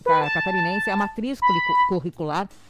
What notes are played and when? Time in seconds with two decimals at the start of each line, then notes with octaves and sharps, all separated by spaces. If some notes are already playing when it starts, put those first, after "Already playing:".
0.06 B4
0.21 A5
1.42 B5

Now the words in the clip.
catarinense, a matriz curricular,